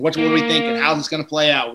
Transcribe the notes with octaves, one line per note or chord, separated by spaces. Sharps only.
A#3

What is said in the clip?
What what are we thinking? How's this going to play out?